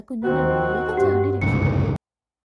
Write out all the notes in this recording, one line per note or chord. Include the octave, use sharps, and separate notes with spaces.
D#2 D#3 C4 F#4
G2 G4
F#1 C2 F2 G#2 C#3 C#7